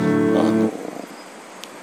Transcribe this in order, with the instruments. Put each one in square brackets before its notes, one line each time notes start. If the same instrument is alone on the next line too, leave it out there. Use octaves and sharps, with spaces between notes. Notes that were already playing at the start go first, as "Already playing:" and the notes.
Already playing: [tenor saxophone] A2 [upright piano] D3 F#3 A3